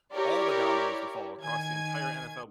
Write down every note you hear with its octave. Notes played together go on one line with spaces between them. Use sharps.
E4 G4 A#4 C#5 D5
D#3 G#5 G#6